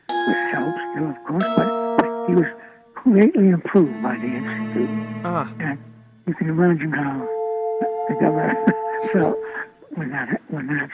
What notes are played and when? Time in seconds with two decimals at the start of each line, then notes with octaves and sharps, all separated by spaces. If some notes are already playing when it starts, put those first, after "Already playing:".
0.09 F4 G#5
1.40 A#3 E5
3.81 A#2 D#3 A3
7.18 A4 F5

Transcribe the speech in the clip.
with help still, of course, but, but he was greatly improved by the Institute. Ah. And you can imagine how the governor felt when that when that.